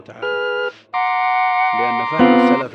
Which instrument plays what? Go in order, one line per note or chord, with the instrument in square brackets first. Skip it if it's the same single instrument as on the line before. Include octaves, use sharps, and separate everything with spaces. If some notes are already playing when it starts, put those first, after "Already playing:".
[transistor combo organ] G#4 B4 F6
[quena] F#5 [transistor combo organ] A#5 C6 D6
[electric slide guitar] B3 C4 F4